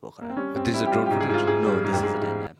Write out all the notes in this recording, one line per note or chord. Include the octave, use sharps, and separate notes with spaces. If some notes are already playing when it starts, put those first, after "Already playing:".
A#3
C4
G3 C#4
G3 C4
G3 E4
G4
G3 F4
G#2 G4
G#4
G#2 F4
G#2 G#4
G3
G#2
G4
G#2 G#4
G#2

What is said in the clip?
Pokhara This is a drone footage. No this is a time